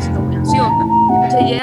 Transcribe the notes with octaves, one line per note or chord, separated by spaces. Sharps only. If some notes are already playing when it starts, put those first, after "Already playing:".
Already playing: F1 D#2
F1
A1 A5
A#5
A2
A#5
C3 F#5
F#5
C3